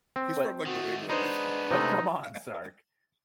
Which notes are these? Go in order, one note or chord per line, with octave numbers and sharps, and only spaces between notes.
C4
D#3 A3 F#4
G#3 B3 D4 D#4 B4 C5
C3 A3 D#4